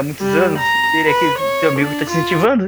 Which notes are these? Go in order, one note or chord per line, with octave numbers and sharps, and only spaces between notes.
G3
A#5
B4
C#5
D4
F4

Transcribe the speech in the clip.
há muitos anos? Ele é aquele teu amigo que tá te incentivando?